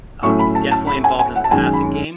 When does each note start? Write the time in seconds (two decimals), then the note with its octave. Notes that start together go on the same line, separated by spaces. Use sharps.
0.23 A2 F#3 A3 C#4 C#6
0.39 B5
0.55 A5
0.71 A5
0.87 B5
1.04 G#5
1.19 G#5
1.36 F#5
1.44 A5
1.51 F#2 D#3 G#3 C#4 G#5
1.73 B5